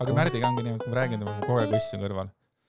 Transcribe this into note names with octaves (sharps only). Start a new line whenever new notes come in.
D5
F#4
A#5
A4
B4
F3
G#3
G#4
D4
E5